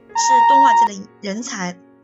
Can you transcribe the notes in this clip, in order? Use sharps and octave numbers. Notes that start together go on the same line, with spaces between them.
A#5